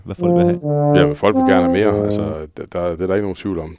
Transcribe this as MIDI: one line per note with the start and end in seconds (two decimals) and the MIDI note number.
0.19 0.51 53
0.63 1.06 50
1.33 1.72 60
1.78 2.31 44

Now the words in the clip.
hvad folk vil have? Ja, men folk vil gerne have mere. Altså, der, der, det er der ikke nogen tvivl om.